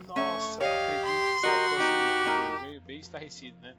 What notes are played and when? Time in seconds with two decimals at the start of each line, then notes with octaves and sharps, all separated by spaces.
0.16 A3 C#4 E5 C#6
0.61 G4 C#5 D#5 F5
1.05 C6
1.44 F#4 G4 A#4 D#5
1.79 B3 D#4 G4
2.25 A2 D#4 A#4